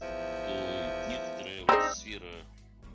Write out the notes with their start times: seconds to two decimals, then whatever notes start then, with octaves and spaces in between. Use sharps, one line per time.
0.01 E2 F3 E5
1.69 C4 D4 D#4 G#4 A#5 E6